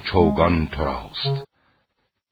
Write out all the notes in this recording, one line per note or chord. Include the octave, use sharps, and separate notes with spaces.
G#3
C#3